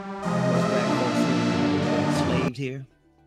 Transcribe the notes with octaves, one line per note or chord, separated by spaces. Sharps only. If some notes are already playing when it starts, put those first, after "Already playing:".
Already playing: G3
C3 F3 G#3 D#5
E5
A#2 F3 A#3 D4
G2 D3 F#3 A#3 D4
D#5
F2 C#3 E3 D5